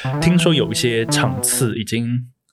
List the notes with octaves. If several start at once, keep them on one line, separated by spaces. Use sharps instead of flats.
C3
D3
E3
D3
C3
B2
B2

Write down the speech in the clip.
听说有一些场次已经